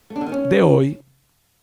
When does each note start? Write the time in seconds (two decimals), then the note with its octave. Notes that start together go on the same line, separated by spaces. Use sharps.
0.10 A3
0.16 D4
0.21 D3
0.26 D#3
0.32 C#4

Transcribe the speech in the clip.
de hoy,